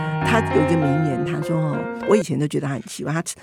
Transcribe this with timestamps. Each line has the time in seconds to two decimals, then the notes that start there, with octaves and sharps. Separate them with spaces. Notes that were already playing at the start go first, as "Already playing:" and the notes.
Already playing: D#3
0.21 F#2
0.51 C4
0.82 F4
1.12 F3
1.42 C5
1.73 A#3
2.03 C5